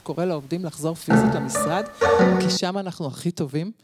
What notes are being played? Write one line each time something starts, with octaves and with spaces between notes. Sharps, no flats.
C#2 A3
D5
A#4 C#5 D5 F#5 A5
F#3 B3